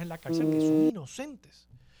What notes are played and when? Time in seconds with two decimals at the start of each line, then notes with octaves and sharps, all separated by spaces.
0.29 E3
0.40 D#3